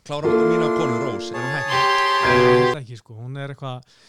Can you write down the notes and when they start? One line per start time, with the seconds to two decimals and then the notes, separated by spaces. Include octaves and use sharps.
0.24 A#3 D4 E4 F4 A4 C6
1.33 G#4 C#5 A5
1.69 G4 C6
2.23 B2 G6 G#6 D7